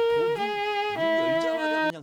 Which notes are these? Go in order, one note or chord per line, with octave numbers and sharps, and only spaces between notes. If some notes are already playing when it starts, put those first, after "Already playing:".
Already playing: A#4
G#4
E4
D#4